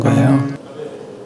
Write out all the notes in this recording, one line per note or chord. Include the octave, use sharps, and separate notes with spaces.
C#3